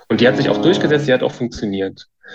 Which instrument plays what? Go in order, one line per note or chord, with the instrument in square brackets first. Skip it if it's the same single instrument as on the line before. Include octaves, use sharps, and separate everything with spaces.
[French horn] G#2 [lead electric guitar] C#3